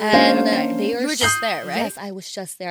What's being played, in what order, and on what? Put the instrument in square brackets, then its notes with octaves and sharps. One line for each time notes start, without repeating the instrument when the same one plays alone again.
[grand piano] A#3 C#4 D4 C5 F5
D#6 G6 C7 F#7 G7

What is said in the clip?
And okay. they are You were just there, right? Yes, I was just there.